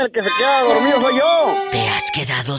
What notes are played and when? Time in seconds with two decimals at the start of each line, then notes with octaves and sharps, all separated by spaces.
0.24 C6 D#6 G6 A6 A#6
0.67 C#4 D4 D5 F#5 B5
1.04 C#6 D6
1.42 G4 F#5
1.82 G#5 D7